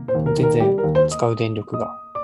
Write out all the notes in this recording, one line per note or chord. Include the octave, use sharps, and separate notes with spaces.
C5
D#2
A#4
D#3
A#4
G3 G4
A#4
D#2
C5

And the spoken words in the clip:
全然使う電力が